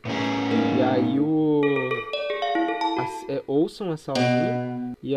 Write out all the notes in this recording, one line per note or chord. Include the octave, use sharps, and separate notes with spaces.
A2 B3 C#4 G#4 A#4
A#3 D#4
A4
A4
A4
D5
G#4
F5
E4
A4
A5
F#4
B2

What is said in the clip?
E aí o as, é, ouçam essa aulinha e